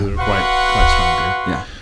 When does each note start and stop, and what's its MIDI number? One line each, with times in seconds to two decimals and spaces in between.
0.18 1.59 66
0.18 1.59 71
0.18 1.59 77
0.18 1.59 78
0.18 1.59 84
0.18 1.59 85